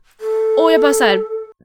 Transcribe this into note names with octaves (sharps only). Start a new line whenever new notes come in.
A4